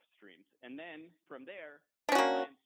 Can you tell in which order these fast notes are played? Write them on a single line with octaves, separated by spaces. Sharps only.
D4 C#4 F#4 A#3